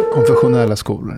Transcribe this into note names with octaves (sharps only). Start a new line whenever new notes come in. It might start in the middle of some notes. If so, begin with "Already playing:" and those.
Already playing: A4 A#4
A#4
A4